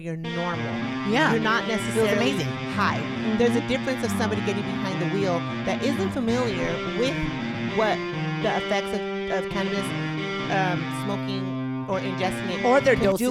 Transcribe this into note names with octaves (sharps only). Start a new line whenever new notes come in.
A#3
A#2
A#2
C3
D#3
G3
G3
A#2
C3
C3
C3
C3
G2
A#2
C3
A#2
A#2
A#2
G2
A#2
C3
D#3
C3
A#2
A#2
A#2
A#2
G2
A#2
C3
G3
F3
D#3
C3
A#2
A#2
G3
F3
D#3
G3
F3
G3
C3
D#3
G3
C3
D#3
C3
C3
A#2
G3
C3